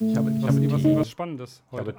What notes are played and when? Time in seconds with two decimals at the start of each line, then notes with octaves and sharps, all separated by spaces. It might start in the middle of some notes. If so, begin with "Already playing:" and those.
Already playing: A3
0.14 C#3
0.49 C#3
0.85 D#4